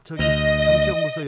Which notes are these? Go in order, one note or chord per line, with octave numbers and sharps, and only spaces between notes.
D2 D#5